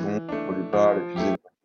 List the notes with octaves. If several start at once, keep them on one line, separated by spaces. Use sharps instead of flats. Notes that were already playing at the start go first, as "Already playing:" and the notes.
Already playing: E3
A3 D4
F3
A3 E4 G4